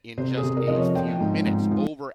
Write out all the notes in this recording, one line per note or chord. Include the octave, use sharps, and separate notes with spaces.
C3 C5
G#4
C3
A#4
F3 D#5
C#5
F3 G5
G#2
G#2
F3